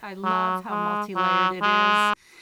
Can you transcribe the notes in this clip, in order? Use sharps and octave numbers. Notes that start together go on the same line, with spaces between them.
F#3
G#3
F#3
G#3